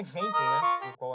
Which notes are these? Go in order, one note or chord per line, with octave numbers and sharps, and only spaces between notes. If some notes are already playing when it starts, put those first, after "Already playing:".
D#5
A#4 D#5
F4 C#6
G4